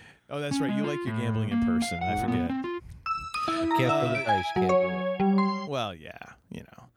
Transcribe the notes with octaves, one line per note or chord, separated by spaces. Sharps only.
C#4
G#3
F4
A2
A#3
F5
F#5
B3
C4
F4
E6
D#6
E4
A#5
E5
D7
G#5
F#3
C#5
G3
C6